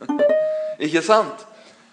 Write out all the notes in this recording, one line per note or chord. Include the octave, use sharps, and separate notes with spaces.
D4
D5
D#5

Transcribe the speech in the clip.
Ikke sant?